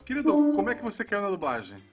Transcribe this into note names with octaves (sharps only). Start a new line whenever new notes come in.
D#4
D4